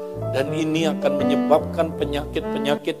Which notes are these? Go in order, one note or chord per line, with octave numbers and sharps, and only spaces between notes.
A1
D#3
G3
B3
F2
B1
A3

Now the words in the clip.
dan ini akan menyebabkan penyakit-penyakit